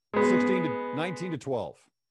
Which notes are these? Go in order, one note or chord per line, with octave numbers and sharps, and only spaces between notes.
G#3 B3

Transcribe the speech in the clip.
16 to 19 to 12.